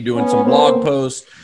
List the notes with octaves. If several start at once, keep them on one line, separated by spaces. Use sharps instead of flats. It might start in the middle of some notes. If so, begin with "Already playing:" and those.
B3 C#4
A#3 C4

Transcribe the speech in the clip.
doing some blog posts.